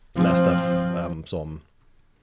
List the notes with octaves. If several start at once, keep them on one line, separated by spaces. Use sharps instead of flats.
F3 C4